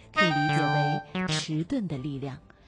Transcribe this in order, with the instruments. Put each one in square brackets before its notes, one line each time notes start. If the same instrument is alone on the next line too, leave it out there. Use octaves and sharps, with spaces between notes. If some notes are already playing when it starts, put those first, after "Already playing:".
[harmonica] D#4 D#5
G5
[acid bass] D3
F#3
D#3